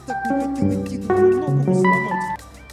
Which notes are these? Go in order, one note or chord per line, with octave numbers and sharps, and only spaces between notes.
G5
C#4
G2
F#4
C#3
F#3
B5
A5